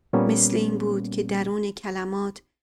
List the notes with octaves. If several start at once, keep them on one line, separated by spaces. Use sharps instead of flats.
A#2 G3 A#3 B3 C#4